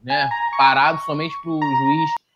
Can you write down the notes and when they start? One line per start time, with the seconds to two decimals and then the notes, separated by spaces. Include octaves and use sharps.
0.10 G#5
0.31 A#5
0.53 C#6
1.62 A#5